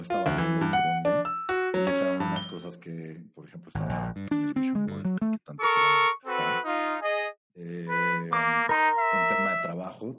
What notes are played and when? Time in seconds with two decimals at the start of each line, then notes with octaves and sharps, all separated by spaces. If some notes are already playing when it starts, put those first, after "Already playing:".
0.10 F4
0.26 D2
0.38 E3
0.61 G2
0.73 F#5
1.05 D4
1.25 E6
1.49 F#4
1.74 F#3
1.87 C#4
2.20 G2
2.36 G7
3.75 G#1
3.89 A#1
4.16 G2
4.31 D4
4.56 C4
4.75 G#3
4.88 G2
5.05 F#3
5.22 A3
5.60 A4 A#4 C#6
6.26 C4 F#4 A4 B4
6.65 D#4 F4
7.01 G#4 D#5
7.89 B4
8.33 A#3 D6
8.69 D#4 A#4 A#5 C6
8.99 E5